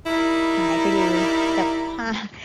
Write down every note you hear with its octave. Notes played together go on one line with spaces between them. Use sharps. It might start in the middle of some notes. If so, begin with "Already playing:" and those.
G3 A#3 D#4 E4